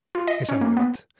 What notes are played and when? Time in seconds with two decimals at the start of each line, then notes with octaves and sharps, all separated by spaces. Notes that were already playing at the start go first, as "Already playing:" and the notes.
0.15 F4
0.27 D#5
0.49 C#4
0.61 A#3
0.77 B3